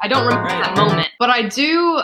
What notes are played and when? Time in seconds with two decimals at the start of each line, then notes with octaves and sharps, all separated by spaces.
0.14 A2 F#4 F#5
0.30 F3 G#3 D#4 F#4
0.49 B3 C5 F#5 G5 A#5 C6
0.64 F#3 G#3 F5
0.76 D3 E3
0.89 E4 G4 A4